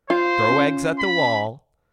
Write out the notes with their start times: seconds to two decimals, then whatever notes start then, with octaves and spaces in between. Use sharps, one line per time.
0.10 F4 C5
0.48 C#4
0.99 B5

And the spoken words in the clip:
Throw eggs at the wall,